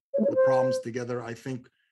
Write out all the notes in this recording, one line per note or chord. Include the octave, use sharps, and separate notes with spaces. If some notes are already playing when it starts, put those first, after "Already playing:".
C#5
A3
C#5
D#4
C5